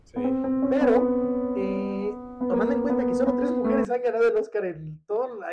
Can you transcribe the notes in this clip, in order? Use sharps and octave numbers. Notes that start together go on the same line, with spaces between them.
B3
C4
C4
C#4
B3
B3
A#3
B3
B3
A3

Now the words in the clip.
Sí. Pero, eh, tomando en cuenta que solo tres mujeres han ganado el Oscar en toda la